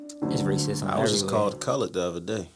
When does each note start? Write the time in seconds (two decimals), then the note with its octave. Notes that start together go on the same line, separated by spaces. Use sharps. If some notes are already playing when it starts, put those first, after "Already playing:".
Already playing: D4
0.22 D2 D3 F#3